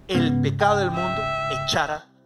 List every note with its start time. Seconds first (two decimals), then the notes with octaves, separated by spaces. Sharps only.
0.15 G#2 C#3 B3
0.61 G5
0.95 E5